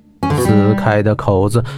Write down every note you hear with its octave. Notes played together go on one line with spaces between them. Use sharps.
C#4
D3
B2
G3